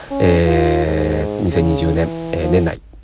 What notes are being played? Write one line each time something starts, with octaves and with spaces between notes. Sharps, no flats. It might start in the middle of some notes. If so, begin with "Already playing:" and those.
C#4
F4
G#2
C#3
E3
F3